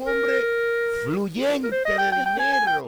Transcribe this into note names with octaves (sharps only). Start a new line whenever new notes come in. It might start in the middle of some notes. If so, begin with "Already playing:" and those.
A#4
A#4
C5
D#5
G5
G5
G5
G#5
G#5
G5